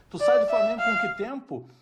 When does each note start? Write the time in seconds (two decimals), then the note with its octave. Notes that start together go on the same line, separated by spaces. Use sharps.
0.21 D5
0.51 E5
0.80 F5